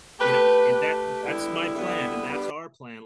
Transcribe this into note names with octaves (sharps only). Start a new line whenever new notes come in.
A3 G4 B4
A3 G4 B4
D3 G3 B3 E4
D3 G3 B3 E4
G3 B3 D4